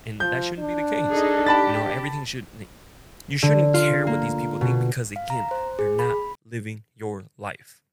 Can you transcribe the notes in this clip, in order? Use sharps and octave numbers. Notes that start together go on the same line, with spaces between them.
F3 G6
D4
D#4 G#4 A4
G4 A5 B5 A6
D3
F4
A#3
B2
F5
A#5
C5
G#4
B5